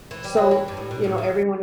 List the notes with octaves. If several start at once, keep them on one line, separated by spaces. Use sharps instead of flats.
E3
G3
F#3
E3
G2
A2
B2
A2
C#3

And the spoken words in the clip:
So, you know, everyone